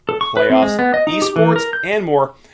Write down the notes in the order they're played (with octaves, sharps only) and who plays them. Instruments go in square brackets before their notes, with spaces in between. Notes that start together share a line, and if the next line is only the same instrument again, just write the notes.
[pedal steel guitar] A4
C#6
B4
C4
G#3
B3
D#5
D#4
G4
E3
A#4
G6